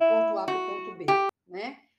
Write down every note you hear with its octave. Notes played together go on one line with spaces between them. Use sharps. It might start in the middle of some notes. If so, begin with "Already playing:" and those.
Already playing: E4
F#4
G4